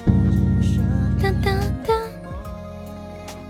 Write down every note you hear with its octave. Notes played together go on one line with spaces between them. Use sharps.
C2 F#2 A2